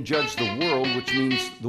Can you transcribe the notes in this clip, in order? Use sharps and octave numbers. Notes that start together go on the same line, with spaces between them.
A4
F4
F4
F#4
G4
F#4